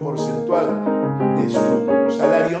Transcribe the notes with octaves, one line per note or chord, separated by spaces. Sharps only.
D#3
A#3 D#4 G#4
A#3
D#4 G#4 C5
G#3
C4 D#4 A#4
C#3
G#3 C4 G4
A#2
G#3 D#4 A#4 C#5
A#3
C#4 G#4 C#5
A#3
D#4 G#4 C#5